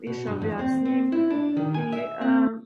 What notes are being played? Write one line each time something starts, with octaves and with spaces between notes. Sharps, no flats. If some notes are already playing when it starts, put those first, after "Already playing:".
B2
G2
E2
C4
C4
E4
D4
D#3
G#5
E5
C4